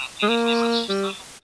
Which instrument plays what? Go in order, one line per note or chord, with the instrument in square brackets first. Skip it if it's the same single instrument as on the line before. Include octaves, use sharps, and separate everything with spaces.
[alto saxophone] G#3
A#3
G3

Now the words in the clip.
a seguirme más personas